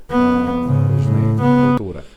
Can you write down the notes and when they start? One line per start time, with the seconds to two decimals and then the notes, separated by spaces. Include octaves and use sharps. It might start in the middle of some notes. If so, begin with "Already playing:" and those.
0.10 B3
0.63 G#2 C#3
1.03 A2
1.38 C#3 B3